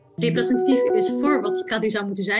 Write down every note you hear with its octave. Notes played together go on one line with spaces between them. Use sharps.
E3
F#4
F#4
B4
F#4
B3
F#4
F#4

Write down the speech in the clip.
representatief is voor wat die K3 zou moeten zijn.